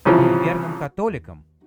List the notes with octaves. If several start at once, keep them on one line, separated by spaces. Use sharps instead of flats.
C2 C#3 E3 F3